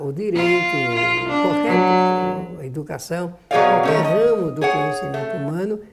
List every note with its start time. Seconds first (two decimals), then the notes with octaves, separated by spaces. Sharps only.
0.35 F4
0.95 F4
1.29 D4
1.67 F#3
3.51 B2 F#3 G#4 C#5 D5 F5
3.83 D#3 A3 C#4
4.05 D#5
4.61 G#4 C#5 F#5
5.14 A3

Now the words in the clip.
o direito, qualquer educação, qualquer ramo do conhecimento humano